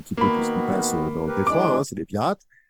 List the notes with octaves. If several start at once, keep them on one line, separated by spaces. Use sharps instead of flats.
D#3 A#3 B3 F#4 B5
G4 A#4 B4
E3 G#3 D4 D6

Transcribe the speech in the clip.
petit peu tout ce qui passe dans le détroit, hein, c'est des pirates,